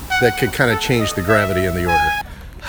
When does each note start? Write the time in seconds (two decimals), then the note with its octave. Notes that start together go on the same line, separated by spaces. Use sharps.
0.11 F#5
0.69 A4
1.00 D#5
1.29 E5
1.88 G#5